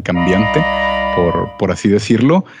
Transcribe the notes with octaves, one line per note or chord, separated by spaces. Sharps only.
C2 D5 D#5 F5 A#5 B5